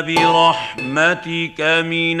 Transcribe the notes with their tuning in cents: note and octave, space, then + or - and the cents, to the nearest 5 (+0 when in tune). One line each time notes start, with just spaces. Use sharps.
A5 -10
A5 -20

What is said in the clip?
برحمتك من